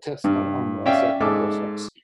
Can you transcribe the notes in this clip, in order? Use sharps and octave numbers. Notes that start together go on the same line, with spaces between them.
G2
C#4 D5 E5 F5 G5
G#2 A4 D6